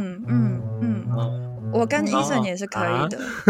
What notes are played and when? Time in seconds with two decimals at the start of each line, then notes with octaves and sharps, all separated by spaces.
0.24 B2
0.59 A2
1.05 B2
1.61 A2
1.94 G#3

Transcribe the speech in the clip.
嗯嗯嗯啊，我跟医生啊也是可啊以的，